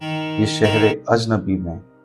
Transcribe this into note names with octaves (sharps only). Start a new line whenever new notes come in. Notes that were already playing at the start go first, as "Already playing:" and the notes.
Already playing: D#3
D#3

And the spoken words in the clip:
ये शहर अजनबी में